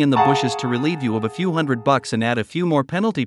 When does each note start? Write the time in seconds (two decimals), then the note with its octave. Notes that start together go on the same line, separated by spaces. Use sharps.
0.15 G#4 F5 F#5 A5 A#5 C#6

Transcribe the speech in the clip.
in the bushes to relieve you of a few hundred bucks and add a few more penalty